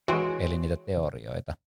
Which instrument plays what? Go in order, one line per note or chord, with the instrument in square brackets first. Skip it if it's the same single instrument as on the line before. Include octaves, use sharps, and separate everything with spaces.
[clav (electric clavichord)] E3 G#3 [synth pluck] F#4 [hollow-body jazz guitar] C#5 G5 C6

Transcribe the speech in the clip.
eli niitä teorioita.